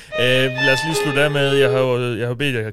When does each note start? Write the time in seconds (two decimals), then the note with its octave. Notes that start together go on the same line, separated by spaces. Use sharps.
0.12 D#5
0.56 A5
0.92 G#4
1.38 G#4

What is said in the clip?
Øh, lad os lige slutte af med, jeg har jo jeg har bedt, jeg kan